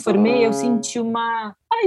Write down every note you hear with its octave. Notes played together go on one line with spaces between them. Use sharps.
A#2
G#2
C#3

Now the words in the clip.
formei, eu senti uma,